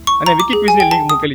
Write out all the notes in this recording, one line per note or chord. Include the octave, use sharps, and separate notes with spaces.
C#6
A#5
D6
G#4
G#5
G5
A5
D#6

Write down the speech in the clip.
અને વિકી ક્વિઝની લિંક મૂકેલી